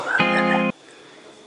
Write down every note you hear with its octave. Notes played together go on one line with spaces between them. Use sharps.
F3 G#3 C4 F4 G#4